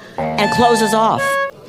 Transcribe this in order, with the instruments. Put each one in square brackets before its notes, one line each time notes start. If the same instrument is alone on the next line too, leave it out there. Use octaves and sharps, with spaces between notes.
[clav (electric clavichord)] D#2
[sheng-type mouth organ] A5
C#5